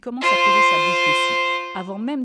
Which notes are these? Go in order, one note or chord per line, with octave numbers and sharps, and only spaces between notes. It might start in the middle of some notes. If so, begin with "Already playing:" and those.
F4 C5